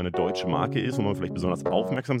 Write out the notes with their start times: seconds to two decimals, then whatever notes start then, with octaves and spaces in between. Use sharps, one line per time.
0.14 F#2 F#4
0.53 C#3
0.92 C#4
1.30 G#3
1.65 F2
1.70 F#2 F#3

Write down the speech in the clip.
eine deutsche Marke ist, wo man vielleicht besonders aufmerksam